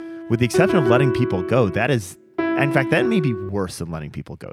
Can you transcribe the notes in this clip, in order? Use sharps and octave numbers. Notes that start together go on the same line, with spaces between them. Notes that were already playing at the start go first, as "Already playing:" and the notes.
Already playing: E4
F#4
E4
F#4
E4
F#4